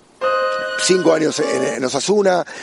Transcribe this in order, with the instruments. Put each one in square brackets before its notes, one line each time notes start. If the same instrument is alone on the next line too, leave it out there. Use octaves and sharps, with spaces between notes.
[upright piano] C5 D#6 [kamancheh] D#5 F#6
[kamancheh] C#4 D5